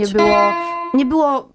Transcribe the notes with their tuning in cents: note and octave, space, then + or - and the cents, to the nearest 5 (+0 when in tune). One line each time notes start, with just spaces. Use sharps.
F4 -35